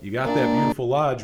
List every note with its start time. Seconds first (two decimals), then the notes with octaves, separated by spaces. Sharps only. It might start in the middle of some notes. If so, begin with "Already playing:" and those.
0.25 A#2 D4
0.56 D#4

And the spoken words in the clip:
You got that beautiful lodge.